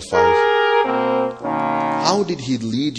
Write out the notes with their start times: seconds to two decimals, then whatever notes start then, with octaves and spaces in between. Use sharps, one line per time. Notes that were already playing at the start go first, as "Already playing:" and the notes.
0.13 G4 G#4 A#4
0.85 B2 A#3 C4
1.42 B2 D#3 A#3 C#4